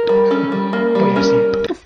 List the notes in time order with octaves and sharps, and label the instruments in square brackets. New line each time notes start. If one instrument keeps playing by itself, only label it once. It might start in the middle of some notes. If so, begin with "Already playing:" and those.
Already playing: [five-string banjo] A#4
G3
C#4 A4
G3
A#3
G3
C#4 A#4